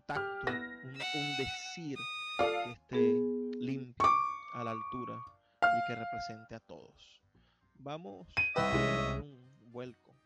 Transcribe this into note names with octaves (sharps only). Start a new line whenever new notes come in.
G4 F6
B3 E4 A#6
F#5 E6
D#6
F4 A4 D5 F5
B3 G#4
C#6 D6
F5 F6
D#7
C2 G4 B4 C#5 D#5 E5
C2 E3 G#3 C#4